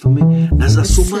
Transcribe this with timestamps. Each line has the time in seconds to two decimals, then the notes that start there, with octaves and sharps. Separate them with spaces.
0.06 C3
0.21 E3
0.52 D2
0.68 A2
0.89 G#1